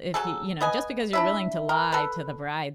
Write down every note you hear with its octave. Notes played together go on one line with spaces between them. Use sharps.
F#3 G#4 A4
B3 D#5 G#5
D4 E4 E5
A#4
A4 B4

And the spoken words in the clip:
if he you know just because you're willing to lie to the bride